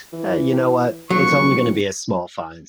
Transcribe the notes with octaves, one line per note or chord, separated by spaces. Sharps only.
E3
D#1 F#3 C#6